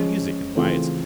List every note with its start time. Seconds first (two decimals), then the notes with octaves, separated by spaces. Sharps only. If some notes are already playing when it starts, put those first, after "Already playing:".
Already playing: F3 G#3 C#4
0.56 C#3 E3 A3 C4 F4